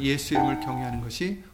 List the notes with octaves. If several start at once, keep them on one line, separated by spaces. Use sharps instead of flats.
D#4 F#5 G5 A5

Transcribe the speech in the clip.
예수 이름을 경외하는 것이